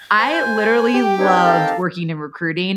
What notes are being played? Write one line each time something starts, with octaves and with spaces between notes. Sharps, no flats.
C5 G#5
G6
G4 G5
C4 D4 D#4 B4 C#5
A4 A#4 F5